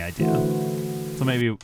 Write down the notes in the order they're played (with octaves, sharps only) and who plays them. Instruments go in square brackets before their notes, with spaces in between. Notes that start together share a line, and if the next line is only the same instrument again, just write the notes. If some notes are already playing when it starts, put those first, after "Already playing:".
[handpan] D3 E3 A3 E4 F#4 C5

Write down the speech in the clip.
idea. So maybe